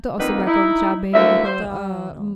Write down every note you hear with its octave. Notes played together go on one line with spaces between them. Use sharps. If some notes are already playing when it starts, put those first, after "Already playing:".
F2 D3 D#3 A#3 D#4 B4
D#4 E4
D2 D#3 A#3 E4 E5
C5